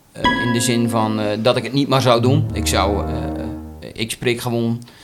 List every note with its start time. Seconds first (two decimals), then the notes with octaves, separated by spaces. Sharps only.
0.24 A#3 C4 B5 G#6
2.15 A2
2.48 D#2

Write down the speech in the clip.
in de zin van dat ik het niet meer zou doen. Ik, zou, ik spreek gewoon